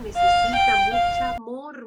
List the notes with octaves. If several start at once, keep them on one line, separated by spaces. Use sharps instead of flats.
F5
G5
F5